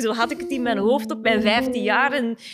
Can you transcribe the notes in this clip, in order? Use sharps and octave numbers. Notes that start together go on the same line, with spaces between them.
E4
F4
E4
C4
A3
B3
A3
C4
B3